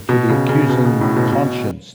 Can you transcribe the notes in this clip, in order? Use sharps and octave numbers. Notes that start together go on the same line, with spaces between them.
B2
C#3
C#3
B2
B2
A2
B2
B2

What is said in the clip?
to the accusing conscience,